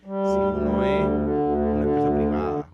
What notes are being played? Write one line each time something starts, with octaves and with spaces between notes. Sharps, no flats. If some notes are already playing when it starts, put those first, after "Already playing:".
G3
D2
D2
G3
D2
D3
D3
D2
D3
D3
D2
D3
D3